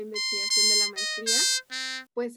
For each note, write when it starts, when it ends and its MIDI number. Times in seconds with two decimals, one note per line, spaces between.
0.15 0.50 84
0.50 0.87 84
0.97 1.19 75
1.27 1.57 72
1.71 1.99 60